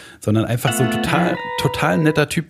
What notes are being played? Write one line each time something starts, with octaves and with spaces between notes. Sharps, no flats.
A3 B3 F4 E5 F#5
F3 E4 F4 G#4 B4
B4 A#5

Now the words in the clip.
sondern einfach so ein total, total netter Typ.